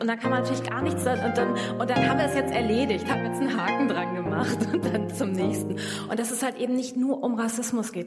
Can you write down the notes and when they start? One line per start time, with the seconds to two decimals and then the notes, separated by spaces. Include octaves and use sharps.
0.24 A#2 F3 C5 D#5
0.81 G2 F3
1.16 G5
1.27 F5
1.39 A#2 G3 C5 D#5
1.96 F2 C3 D#3 G3 F5 G#5
2.54 F2 D3 G3
3.05 G#5
3.11 A#2 F3 G5 A#5
3.58 A#5
3.67 A#2 F3 G#5 C6
4.25 G#2 D#3 G3
4.82 G#2 F3
5.39 G#2 D#3 G3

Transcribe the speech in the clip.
und dann kann man natürlich gar nichts und dann, und dann haben wir es jetzt erledigt, haben jetzt einen Haken dran dran gemacht und dann zum nächsten. Und dass es halt eben nicht nur um Rassismus geht.